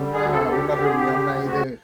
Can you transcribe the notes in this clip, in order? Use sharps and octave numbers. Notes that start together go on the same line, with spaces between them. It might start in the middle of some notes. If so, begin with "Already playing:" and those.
Already playing: D3 G3
G#4
D2
A4
D3
G4
D3 G4
G#4
D3 G4
D2
D3 F#4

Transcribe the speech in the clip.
una, una reunión ahí de